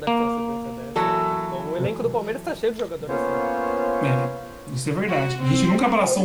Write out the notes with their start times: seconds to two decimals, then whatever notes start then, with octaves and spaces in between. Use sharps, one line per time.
0.07 A#3
0.96 E3 F#3 A4
3.09 A#3 B3 C#4 F4 C5 C#5
5.07 F#4
5.40 C4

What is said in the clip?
deve ter uma sequência dessa. Bom, o elenco do Palmeiras está cheio de jogador assim. É, isso é verdade. A gente nunca abraçou